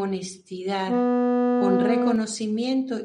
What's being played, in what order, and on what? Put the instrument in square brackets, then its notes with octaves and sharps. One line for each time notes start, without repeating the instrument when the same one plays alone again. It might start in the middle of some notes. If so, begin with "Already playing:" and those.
[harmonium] B3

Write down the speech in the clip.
honestidad, con reconocimiento